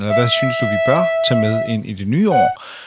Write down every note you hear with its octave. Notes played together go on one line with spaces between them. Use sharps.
E5
F#5